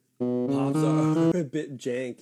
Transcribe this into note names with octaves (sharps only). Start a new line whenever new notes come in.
B2
C#3
D#3
E3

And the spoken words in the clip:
Pops are, a bit jank.